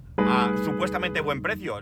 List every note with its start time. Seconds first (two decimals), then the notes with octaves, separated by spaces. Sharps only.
0.18 G3 A3 D#4 G#4 B4